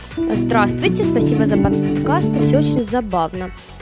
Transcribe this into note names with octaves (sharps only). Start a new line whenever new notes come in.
E4
B2
B2
B2
F#3
E4
D3
C#4
G3
D3
D3
D3
A3
D3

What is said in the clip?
Здравствуйте, спасибо за подкасты, все очень забавно.